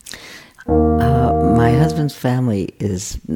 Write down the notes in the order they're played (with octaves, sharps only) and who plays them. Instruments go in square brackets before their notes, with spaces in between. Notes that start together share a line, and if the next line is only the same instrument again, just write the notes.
[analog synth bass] D#2 [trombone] A#3